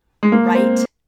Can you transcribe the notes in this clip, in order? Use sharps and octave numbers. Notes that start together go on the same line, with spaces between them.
G#3
A#3
C4